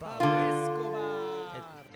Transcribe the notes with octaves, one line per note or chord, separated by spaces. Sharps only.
D3 F4